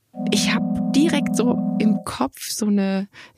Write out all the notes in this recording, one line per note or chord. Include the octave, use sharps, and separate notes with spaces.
F3 G3 G#3 B3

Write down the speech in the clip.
ich habe direkt so im Kopf so eine